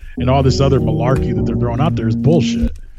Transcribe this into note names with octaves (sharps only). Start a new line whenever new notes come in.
E2
F#3
D#3
F#3
A#1
A#1
A#2
A#2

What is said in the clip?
and all this other malarkey that they're throwing out there is bullshit.